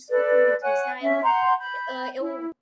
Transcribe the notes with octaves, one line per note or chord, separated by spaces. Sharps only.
A4 B4 D5
C#5 F#5 G#5 F#6
C#4 E5
F#5 A#5 C6 G6
B5 G6
E4